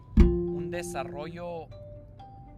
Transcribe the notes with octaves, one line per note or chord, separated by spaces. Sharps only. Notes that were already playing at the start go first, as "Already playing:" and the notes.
F3 F4